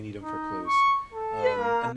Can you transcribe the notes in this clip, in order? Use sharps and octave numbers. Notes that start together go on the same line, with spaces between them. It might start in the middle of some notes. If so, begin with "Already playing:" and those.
D#4
C#6
A4
A#3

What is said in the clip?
need them for clues. Um, Yeah. And